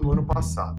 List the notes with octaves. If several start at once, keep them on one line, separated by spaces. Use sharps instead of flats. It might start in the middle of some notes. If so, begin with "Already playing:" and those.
D3
F#3
B2
B2
E2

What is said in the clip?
no ano passado.